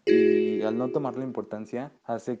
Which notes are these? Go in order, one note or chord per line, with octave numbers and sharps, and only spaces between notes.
E4 F#4 G#4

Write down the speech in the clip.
y al no tomarle importancia hace